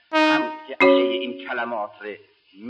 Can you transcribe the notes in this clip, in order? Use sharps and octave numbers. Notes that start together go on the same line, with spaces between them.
D#4
C#4 F#4 C#5